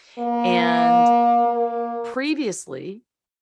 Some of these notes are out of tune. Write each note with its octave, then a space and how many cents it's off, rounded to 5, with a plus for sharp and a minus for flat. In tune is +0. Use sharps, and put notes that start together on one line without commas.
A#3 +30
A#3 +10